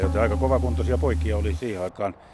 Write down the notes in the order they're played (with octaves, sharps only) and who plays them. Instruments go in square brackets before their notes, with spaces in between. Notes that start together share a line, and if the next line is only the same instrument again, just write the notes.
[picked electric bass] D#2 C4 C#4